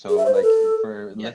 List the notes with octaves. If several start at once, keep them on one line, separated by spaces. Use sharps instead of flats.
G#4
E5
C5
B4
A4